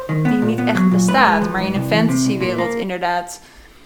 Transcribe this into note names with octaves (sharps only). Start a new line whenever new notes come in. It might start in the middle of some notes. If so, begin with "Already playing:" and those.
Already playing: C5
D#3
B3
A#2
B3
F#3
A#2
G#2 B4
G#3
F3
G#2
C2
E3
C3
C2
A#2
A#3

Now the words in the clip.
die niet echt bestaat. Maar in een fantasywereld inderdaad